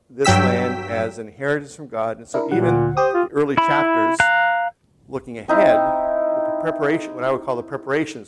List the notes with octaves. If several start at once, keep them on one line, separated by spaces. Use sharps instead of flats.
G2 F#3 G5 E6 B6
D4 E4 A#4
A#2 F#3 G3 F#5
D2 F#5
G4 C5 D#6
F4
E4 B5
F5 A#5 F#6
C4 D#4 E4